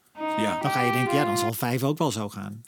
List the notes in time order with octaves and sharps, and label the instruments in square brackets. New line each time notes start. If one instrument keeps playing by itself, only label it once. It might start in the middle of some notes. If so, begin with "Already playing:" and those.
[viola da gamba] D#4
G4
F4